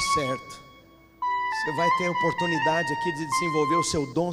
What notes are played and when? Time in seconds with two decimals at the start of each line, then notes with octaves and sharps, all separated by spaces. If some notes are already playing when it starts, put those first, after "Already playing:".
Already playing: C#6
1.22 B5
1.52 A5
1.66 A#5
1.78 B5
1.91 C6
2.15 B5
2.38 A#5
2.55 A5
2.62 A#5
3.32 C6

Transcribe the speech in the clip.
certo. Você vai ter a oportunidade aqui de desenvolver o seu dom,